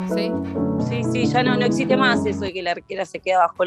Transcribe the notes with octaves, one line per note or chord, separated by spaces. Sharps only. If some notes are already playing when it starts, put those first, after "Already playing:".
Already playing: F#3
A3 E4 B4 E5
F#2
D3 F#3 A3 C#4
B2
A3 E4
D3
G#3 B3
E3
G#3 C#4
F#2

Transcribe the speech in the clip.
más. ¿sí? Sí, sí, ya no, no existe más eso de que la arquera se queda bajo